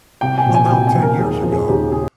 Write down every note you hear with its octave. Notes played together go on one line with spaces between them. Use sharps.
C2 G5
G#5
A#2 F3
G#5
C2 G5
G#5
A#2 F3
A#4
D#2 G#4
C#3 F3
G#4
D#2 G4
C#3 G#4